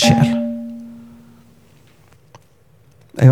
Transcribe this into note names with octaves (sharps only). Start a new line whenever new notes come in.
A#3 D5